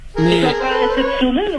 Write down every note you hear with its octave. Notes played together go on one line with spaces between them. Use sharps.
G#4 A#4
G#4 A#4
C5
A4 B4
B4
C5
B4 C#5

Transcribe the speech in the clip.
Ils mais sont pas exceptionnels.